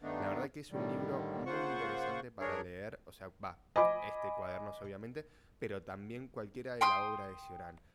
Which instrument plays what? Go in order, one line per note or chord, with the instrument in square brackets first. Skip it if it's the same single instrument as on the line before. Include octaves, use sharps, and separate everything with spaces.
[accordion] G2 D#3 A3 B3 D4 D#4
A2 D3 D#3 G3
C#3 A#3 F4 C5 F#5 C#6
G2 D4 G#4 A#4 C#5
[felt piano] D#5 G#5 B5 D6
[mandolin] G5 C6 D#6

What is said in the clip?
La verdad que es un libro muy interesante para leer, o sea, va, este cuaderno obviamente, pero también cualquiera de la obra de Cioran